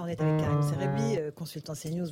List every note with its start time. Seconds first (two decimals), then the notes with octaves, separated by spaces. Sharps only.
0.19 D#3
0.47 D3
0.76 C#3